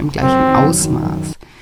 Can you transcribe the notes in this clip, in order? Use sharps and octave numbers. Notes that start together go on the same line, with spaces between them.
F#2 C4
D#3 F#3
F#2
D#3 F#3
F#2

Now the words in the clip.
im gleichen Ausmaß.